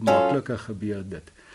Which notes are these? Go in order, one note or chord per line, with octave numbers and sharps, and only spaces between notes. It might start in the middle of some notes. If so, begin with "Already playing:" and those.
F#3 C#4 F4 A4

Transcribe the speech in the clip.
makliker gebeur dit.